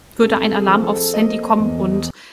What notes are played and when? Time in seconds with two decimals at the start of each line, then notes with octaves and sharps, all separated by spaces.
0.22 C3 A4
0.53 G#4
0.68 F3
0.84 A4
1.13 A#3 D#5
1.58 E2